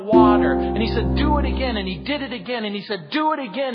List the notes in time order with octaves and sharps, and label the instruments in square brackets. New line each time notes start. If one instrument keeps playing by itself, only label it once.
[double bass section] C2 [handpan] C4 F4